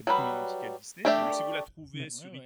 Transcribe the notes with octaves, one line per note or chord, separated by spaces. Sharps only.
F#3 G3 B4
A3 D4 G4 D5 E5